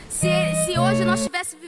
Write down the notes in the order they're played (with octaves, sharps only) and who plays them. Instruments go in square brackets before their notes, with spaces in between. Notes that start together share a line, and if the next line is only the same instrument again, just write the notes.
[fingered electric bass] E3 G3 [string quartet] D#5
[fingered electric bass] C3 [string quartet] A3 C#5